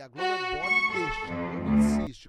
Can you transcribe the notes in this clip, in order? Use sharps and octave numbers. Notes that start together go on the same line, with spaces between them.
F#4
C#6
A4
F2
D2